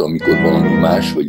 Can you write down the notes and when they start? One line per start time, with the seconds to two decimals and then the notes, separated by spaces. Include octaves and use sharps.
0.21 E2 C3 E3 G3 B3 B4
0.63 A#4